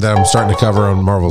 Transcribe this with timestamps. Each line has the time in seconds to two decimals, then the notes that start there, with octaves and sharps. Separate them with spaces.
0.16 A4 C#5 G5
0.37 D3 E3 G4
0.54 C#5
0.76 A#4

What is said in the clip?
that I'm starting to cover on Marvel